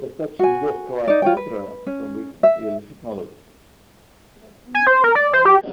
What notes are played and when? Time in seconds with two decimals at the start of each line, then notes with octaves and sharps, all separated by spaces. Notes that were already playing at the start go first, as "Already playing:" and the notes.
0.39 F#4 G#5
1.07 D#4 D5
1.22 F4 C#5 G5
1.37 B4
1.87 C#4
2.43 E5
4.74 G#5
4.87 C5
5.04 A#4
5.15 D5
5.33 C5
5.45 G4